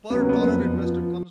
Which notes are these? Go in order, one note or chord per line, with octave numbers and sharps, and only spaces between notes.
C#3 F#3 B3
A#3
B3
F2
F3